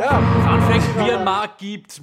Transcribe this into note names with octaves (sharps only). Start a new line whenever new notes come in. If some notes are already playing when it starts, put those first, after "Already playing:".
F2 A2 C#3 A#3
F#4